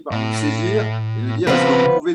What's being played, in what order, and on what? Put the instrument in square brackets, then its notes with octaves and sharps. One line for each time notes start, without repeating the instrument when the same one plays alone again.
[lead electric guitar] A2
[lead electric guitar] C#3 C4 [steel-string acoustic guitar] F3 B3 B4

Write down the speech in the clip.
par nous saisir et nous dire est-ce que vous pouvez